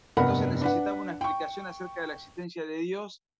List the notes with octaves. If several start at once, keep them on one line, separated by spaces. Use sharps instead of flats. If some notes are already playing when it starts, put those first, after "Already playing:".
F1 G2 B3 A#4 F#5 B5
D4 B4 F#5
G5 C#6